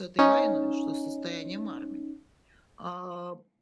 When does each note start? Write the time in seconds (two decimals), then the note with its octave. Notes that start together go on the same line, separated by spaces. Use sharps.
0.19 C#4 D#4